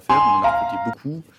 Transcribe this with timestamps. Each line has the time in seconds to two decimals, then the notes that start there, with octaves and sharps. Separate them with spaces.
0.09 G#5 C6
0.44 F5 A#5